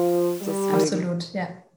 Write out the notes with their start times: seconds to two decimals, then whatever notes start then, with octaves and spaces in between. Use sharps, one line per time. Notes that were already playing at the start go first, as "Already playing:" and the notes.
Already playing: F3
0.42 G3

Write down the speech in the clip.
Absolut, ja.